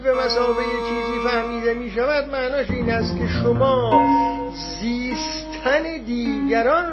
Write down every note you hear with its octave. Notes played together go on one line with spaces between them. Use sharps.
A#3 C#6 D6 E6
F#2
D#2
F3
F2
A#2
A#2
C#4 B4 F5 A#5
D#4
C#4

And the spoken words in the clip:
به مسابقه چیزی فهمیده می‌شود معناش این است که شما زیستن دیگران